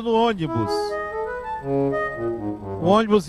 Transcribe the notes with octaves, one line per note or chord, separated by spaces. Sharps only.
E4
G#4
D#5
A4
B4
A5
C#3
D#5
A#2
G#2
G2
A2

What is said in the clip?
no ônibus. O ônibus